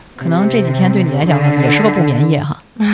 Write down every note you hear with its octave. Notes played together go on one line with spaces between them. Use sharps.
C3
D3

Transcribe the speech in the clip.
可能这几天对你来讲也是个不眠夜哈。